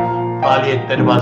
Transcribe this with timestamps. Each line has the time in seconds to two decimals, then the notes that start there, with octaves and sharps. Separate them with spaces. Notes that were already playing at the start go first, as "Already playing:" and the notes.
Already playing: A#2 F3 F5 A#5
0.42 D#5 G5
0.96 C3 D#3 G3